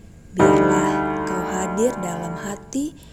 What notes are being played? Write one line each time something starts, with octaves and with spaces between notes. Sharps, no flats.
D2 G3 D#4